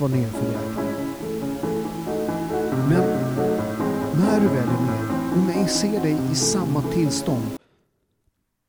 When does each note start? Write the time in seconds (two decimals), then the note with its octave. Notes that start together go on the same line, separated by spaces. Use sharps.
0.12 A2
0.33 G#3 C#4 E4
0.55 A2
0.76 G#3 C#4 E4
0.98 C#3
1.20 E3 A3
1.42 C#3
1.63 E3 A3
1.85 E3
2.06 A3 D#4 F#4
2.28 E3
2.50 A3 D#4 F#4
2.72 C3
2.93 F#3 A3 D#4 F#4
3.15 C3
3.36 F#3 A3 D#4 F#4
3.58 A2
3.79 E3 G#3 C4
4.01 A2
4.23 E3 G#3 C4
4.45 A2
4.67 E3 C4
4.88 A2
5.10 E3 C4
5.31 E3
5.54 C4 D#4 F#4
5.75 E3
5.97 C4 D#4 F#4
6.18 C3
6.40 E3 A3
6.62 C3
6.84 E3 A3
7.05 C#3
7.27 G#3 C4 E4